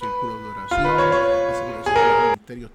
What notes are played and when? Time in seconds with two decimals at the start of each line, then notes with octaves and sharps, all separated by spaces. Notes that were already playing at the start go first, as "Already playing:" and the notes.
Already playing: B4
0.71 F4
0.85 B4
0.98 C#5
1.12 C#5
1.86 G#4
1.96 A#4